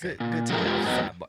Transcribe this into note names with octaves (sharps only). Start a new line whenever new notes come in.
A#2
D3 F3 F#3 G#3 A3 A#4
G#3 F4 G4
E2 F#3 B3 D#4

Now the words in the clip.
So good good time. that was a sidebar.